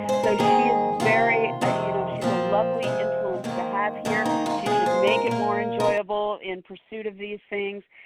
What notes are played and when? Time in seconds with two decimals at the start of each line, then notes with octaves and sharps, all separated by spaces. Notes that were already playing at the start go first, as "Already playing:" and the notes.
Already playing: G#2 G#3
0.09 C5
0.23 A#4
0.38 G#2 D#3 A#3 G#4
1.00 C3 D#3 A#3 F4
1.61 F2 C3 D#3 G#3
2.21 A#2 F3 A#3 C4
2.83 F2 C3 G#3
3.44 G#2 D#3 A#3
4.05 G#2 D#3 A#3
4.25 D#4
4.46 F4
4.66 A#2 G#3 G#4
4.86 C5
5.07 A#4
5.26 A#2 A#3
5.80 A#4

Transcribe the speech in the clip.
So she is very, uh, you know, she's a lovely influence to have here. She should make it more enjoyable in pursuit of these things,